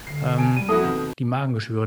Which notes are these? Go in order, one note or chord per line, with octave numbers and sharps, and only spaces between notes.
D3 C7
G#5 A5 D7
G3 G#3 D#7
F2 A#3 C4 E4 F#4 A4 A5 D#6
B2 D#3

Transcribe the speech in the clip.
ähm, die Magengeschwüre.